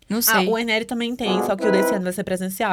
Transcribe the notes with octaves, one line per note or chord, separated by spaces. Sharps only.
B2 D3 F3 G#3
C4 D#4 E4 B4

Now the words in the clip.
Não Ah, sei. o Eneri também tem, só que o desse ano vai ser presencial.